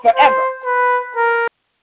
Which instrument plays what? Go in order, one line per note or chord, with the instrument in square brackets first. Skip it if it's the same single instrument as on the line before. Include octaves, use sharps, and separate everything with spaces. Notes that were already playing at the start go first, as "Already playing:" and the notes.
[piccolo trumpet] C5
B4
A#4